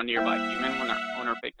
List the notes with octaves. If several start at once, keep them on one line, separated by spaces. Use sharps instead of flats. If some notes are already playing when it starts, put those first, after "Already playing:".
G3 A#3 E4 C5 E5 F#5 G5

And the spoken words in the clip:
a nearby human when their owner faked